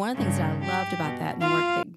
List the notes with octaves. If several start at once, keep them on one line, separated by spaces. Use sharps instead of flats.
G2 C#3
G4
B2
F4 F5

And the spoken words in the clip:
one of the things that I loved about that and the work that